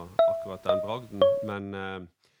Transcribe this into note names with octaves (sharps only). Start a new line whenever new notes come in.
E5
D#5
C#5